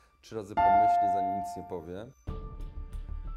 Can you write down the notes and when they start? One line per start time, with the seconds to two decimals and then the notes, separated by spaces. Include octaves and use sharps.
0.57 F5 A5